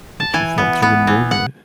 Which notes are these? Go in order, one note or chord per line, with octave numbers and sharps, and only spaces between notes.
A5
E3 G#5
B3
B3
E3
F#5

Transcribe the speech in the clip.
Je vais faire un petit jeu de mots, mais.